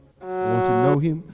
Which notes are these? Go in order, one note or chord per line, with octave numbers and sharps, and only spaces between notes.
F#3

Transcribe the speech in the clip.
I want to know him.